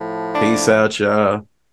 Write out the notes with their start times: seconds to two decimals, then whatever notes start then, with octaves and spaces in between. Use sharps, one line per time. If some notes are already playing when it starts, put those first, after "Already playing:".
Already playing: A2 F3
0.35 D4